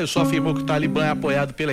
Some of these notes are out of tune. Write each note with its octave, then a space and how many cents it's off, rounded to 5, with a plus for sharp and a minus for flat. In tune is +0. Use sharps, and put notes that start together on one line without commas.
D3 +25 C#4 -35 C#6 +0
D3 -30 G3 +0 C4 +0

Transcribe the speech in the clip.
eu só afirmou que o Talibã é apoiado pela